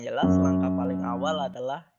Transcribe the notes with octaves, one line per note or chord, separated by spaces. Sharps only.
F#2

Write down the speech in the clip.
jelas langkah paling awal adalah